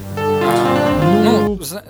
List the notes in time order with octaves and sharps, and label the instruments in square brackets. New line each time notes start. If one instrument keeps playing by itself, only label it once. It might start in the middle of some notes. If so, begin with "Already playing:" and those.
Already playing: [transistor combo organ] G2
D3
[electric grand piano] A4
[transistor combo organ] G3
[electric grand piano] F4
[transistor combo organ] D3
[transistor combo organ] G2 [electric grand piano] C4
[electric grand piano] D4
[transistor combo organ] G2 [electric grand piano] C4
[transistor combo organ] D3 [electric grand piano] F4
[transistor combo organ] G2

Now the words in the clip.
А, ну... ну,